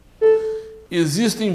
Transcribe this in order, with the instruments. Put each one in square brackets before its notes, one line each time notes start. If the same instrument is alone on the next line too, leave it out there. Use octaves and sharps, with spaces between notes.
[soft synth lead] A4